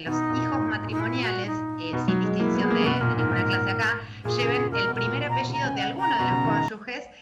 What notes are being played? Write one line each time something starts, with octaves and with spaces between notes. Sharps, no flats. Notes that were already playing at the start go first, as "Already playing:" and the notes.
B2 D#4
A#2
A#2
G#2
G#2
A#2
D#4
A#2 E4
F#4
D#4
B2
F#3
G#3
A#3 E4
B3
G#4
A#3
C#3
B2 B4
A#2 A#4
G#2 A#4
G#2
A#2 G#4
C#3
A#2
A#2 A#4
B2
A#4
A#2
B2
B2 A#5
C#3
A#5
C#3 G#5
F#5
A#5
B2
C#3
D#3